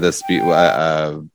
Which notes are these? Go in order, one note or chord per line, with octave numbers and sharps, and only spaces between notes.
G5